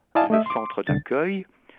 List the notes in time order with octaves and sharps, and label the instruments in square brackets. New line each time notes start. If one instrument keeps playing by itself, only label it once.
[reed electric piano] E4 D5 D#5 F5 G#5 A5
A3 D#5 E5
C6 D6
C2 D3 A6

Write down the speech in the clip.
le centre d'accueil.